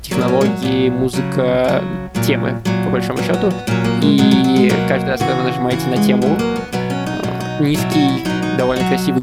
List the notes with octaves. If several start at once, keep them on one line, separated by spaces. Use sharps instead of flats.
A#2 F#3 A#3
B3
C#4
G#3
F#3
A#2 F#3
C#3 F#3
C#3 F#3
A#2 F#3
A#2 F#3
A#2 F#3 B3
B3
B3
A#2 F#3 C#4
A#3
G#3
B2 F#3 G#3
F#3
F#3
G#3
B2 F#3 A#3
C#3 E3 F#4
C#3 E3 F#4
G#3
B2 F#3 G#3
A#3
B3
B2 F#3 B3
C#4
D#4
B2 F#3 C#4
D#4
B2 F#3 E4
F#4
E4
B2 F#3 D#4
D#4
D#4
B2 F#3 F#4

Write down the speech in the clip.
технологии, музыка, темы, по большому счету. И каждый раз, когда вы нажимаете на тему, низкий, довольно красивый